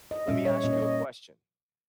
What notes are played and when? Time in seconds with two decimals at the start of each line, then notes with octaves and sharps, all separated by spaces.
0.11 D#5
0.28 A#2 G3 C#4 E5
0.45 C#5
0.64 A#2 A#3 C#4 D#5
0.73 C#5
0.82 D#5